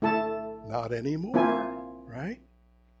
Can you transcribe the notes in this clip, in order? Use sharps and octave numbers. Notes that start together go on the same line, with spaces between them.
A3 E4 A4 A5
A#3 C4 E4 F4 G#5